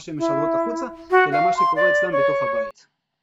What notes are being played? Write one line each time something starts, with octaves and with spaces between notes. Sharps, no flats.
E4
F#4
F5
C6
D5
C#5